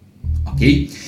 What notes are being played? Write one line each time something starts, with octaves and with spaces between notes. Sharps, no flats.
D#1
C#2